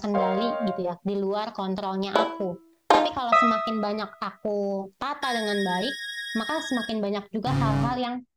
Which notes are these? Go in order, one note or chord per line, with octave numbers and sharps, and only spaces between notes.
A#4 C#5 D#5 F5 G5 C6
E4
D#4 F4
E5 D#6 E6
G#6 A#6
G#1 C#3